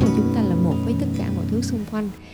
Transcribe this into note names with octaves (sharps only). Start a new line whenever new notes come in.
F#2 B2 A3 C#4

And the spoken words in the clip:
và chúng ta là một với tất cả mọi thứ xung quanh